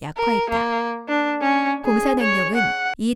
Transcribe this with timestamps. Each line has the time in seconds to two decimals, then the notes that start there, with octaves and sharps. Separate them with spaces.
0.17 A#4
0.50 A#3
1.08 D4
1.42 C#4
1.85 G#4
2.20 C#5
2.55 F#5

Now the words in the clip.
약화했다. 공산학령은 이